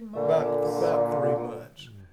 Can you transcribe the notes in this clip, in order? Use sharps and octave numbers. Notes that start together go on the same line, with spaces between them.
A#2 D3